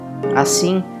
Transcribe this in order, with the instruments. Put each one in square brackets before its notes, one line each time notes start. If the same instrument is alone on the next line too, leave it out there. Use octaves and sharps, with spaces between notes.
[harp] D#3 F#3 C#4 [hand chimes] G#4